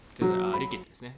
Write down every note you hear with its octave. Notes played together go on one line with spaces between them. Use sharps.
F#3
B5